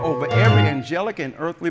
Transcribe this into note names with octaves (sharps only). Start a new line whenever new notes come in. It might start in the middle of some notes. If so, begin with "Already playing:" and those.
Already playing: B2
A#2 F5
G#2